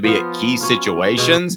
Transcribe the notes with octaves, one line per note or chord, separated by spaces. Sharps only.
F3 B3 F4
F#3 C#4 F4
B2 G#3 C#4 F4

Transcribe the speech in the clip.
be at key situations.